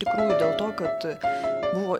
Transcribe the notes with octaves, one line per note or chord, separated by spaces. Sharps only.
F5
E5
D5
E5
E5
F5
E5
D5